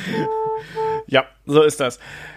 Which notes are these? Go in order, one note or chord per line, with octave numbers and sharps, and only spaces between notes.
A4
A4